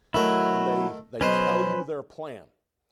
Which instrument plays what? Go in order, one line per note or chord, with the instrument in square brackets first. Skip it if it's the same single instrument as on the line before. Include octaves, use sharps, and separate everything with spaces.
[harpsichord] D#3 A3 A#4 [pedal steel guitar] F#3 E4
[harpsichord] B1 B2 D#5 [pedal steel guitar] C#4 B4 C5